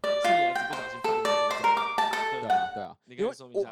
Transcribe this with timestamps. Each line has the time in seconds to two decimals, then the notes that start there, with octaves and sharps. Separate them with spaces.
0.04 D5
0.24 F4
0.55 G5
0.73 C5
1.04 A4
1.25 D5
1.51 C5
1.64 A#4
1.77 D6
1.98 A5
2.13 A4
2.50 F#5